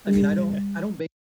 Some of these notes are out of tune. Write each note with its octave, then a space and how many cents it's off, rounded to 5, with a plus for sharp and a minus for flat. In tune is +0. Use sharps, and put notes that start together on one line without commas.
G3 +35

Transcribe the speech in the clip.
I mean, I don't I don't base